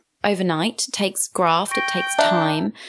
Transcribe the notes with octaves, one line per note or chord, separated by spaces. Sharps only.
G5 C#6 A#6 D7
D4 E5 A#5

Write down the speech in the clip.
overnight. It takes graft. It takes time,